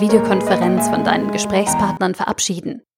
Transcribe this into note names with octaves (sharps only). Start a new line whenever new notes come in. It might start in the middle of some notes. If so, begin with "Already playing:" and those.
Already playing: G#3
A#2 A#4 C#5
A#2 G#4 B4
B4 D#5
A#2
D#5 G5
G#3 E5 G#5
G#3
G#3
G#3
E2 G5 A#5